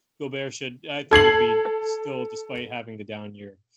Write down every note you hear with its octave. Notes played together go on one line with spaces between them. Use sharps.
A4 G#6 C7 F#7